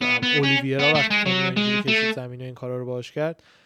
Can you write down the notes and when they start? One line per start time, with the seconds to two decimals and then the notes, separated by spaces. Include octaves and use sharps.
0.02 B3
0.23 B3
0.43 C#4
0.79 B3
0.95 A3
1.11 G#3
1.26 F#3
1.57 G#3
1.88 A3